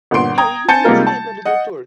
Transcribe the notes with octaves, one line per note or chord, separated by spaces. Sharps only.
G1 A#2 B3 C6 D7
G5 A#5 D#6 G#6
C4 G#5 A5 G6 A6 C#7
C3 G3 G#3 A#3 F4 A#4
A5
D#5 F#5